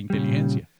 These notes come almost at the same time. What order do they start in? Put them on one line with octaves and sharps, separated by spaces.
G3 C#3 A#2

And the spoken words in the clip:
inteligencia.